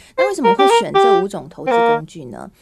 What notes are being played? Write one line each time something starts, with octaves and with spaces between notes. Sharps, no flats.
C5
A#4
G4
A#4
G4
C4
A#3